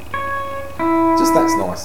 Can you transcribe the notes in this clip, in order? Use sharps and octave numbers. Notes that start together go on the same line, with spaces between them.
C#5
E4